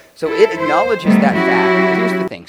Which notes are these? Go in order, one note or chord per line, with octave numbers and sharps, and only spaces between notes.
E4 A4
C5
D#3 G3 A3 B3
F#3 C#4 E4 F#4 G4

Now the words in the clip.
So it acknowledges that fact. But here's the thing.